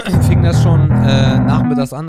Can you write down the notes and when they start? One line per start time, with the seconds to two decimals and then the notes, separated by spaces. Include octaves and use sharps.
0.13 F2 A2 D3 B3
0.52 A#2 D#3 B3
0.73 G2 C#3
0.90 B2 G#3 A3 B3
1.25 B2 G3 B3 C4
1.64 B3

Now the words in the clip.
fing das schon äh, nachmittags an.